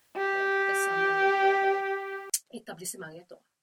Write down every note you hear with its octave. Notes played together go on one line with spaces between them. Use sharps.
G4